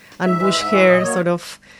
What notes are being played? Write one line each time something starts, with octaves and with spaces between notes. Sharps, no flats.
G#2 E5
E3 G#3
G#2
E3 G#3
A#2 D#5
F#3 A#3 C#5